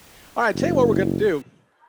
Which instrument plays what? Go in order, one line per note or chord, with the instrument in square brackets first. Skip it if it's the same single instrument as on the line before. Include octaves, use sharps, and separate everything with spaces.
[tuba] F#1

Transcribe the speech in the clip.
All right, tell you what we're going to do